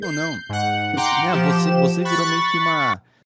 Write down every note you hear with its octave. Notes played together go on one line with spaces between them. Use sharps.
G6 C7
G#2 F#5
F#5 G5 A#5 C6 D6
F3 G4 E7
B5 C#6 F#6 A6 B6